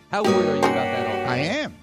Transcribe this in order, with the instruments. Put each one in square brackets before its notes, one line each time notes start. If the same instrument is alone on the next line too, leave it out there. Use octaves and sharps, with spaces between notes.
[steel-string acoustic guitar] G2 A#3 C#5 [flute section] D#4 [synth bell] F#4 G5 D#6 [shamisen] G4
[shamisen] C4 C#4 D#4 [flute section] F#4 G4 [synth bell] C7